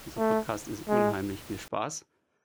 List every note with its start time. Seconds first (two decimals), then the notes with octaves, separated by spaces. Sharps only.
0.18 A3
0.88 G#3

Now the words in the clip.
Dieser Podcast ist unheimlich viel Spaß.